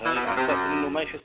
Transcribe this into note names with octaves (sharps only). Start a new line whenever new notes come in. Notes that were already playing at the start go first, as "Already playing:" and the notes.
E3
B2
F#2
C3
F#2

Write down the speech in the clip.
هاي على أساس إنه ما يحس